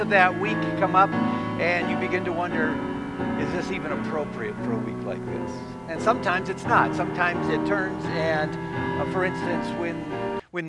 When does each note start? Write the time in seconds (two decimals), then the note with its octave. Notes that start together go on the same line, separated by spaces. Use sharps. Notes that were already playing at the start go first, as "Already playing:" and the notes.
Already playing: A2 E3 A3 C4 D#4
0.43 A2 E3 A3 C4 D#4
1.12 A2 F#3 B3 D4 F#4
1.80 A2 F#3 B3 D4 F#4
2.50 E1 D2 C#3 F#3 B3
3.19 E1 D2 C#3 F#3 B3
3.89 B1 B2 F#3 A3
4.57 B1 B2 F#3 A3
5.26 F2 C3 F3 G#3 B3
5.95 F2 C3 F3 G#3 B3
6.64 E1 D#2 D#3 G3 A#3
7.34 E1 D#2 D#3 G3 A#3
8.03 F2 C3 E3
8.72 F2 C3 E3
9.41 A#2 G3 A#3 D4 G4
10.10 A#2 G3 A#3 D4 G4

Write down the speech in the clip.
of that week come up and you begin to wonder is this even appropriate for a week like this? And sometimes it's not. Sometimes it turns and uh, for instance, when, when